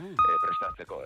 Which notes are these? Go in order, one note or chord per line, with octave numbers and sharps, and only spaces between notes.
D#6